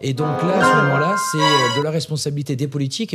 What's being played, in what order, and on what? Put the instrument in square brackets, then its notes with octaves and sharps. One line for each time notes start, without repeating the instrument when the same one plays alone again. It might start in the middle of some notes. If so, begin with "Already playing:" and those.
[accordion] F2 G#2 B3
[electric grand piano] C6 F6 G6
[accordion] D#3 [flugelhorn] C#5 [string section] B5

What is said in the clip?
Et donc là, à ce moment-là, c'est euh, de la responsabilité des politiques.